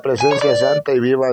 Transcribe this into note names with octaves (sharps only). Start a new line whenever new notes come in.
G#5
C#5
D5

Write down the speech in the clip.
presencia santa y viva